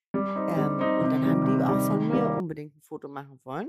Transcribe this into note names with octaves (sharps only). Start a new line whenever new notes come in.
G3
C4 D#4
G3
C4 D#4
C3
D#3 G3
C3
D#3 G3
D#3
G3 A#3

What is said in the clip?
Ähm, und dann haben die auch von mir unbedingt ein Foto machen wollen.